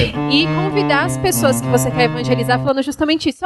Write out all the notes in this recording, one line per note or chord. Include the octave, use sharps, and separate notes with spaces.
D3
D#3
D3
C3
A#2
C3
D#3
C3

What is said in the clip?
e convidar as pessoas que você quer evangelizar falando justamente isso.